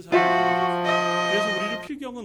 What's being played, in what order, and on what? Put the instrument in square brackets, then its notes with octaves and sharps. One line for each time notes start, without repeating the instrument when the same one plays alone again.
[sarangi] F3 [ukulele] F4 C5 E5 [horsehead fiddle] F#4
[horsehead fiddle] D#5